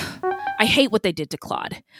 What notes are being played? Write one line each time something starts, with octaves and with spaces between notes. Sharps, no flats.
F#4
G5
G#5
G5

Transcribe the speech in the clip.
I hate what they did to Claude.